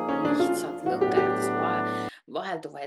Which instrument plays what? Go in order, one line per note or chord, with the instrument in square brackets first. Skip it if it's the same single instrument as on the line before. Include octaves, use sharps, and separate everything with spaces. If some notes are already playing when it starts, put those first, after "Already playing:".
Already playing: [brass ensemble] F3 A#3 D#4 G#4
[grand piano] C#4
D4
F4
[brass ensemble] A2 F#3 B3 D4 [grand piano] F#4
[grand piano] G4
G4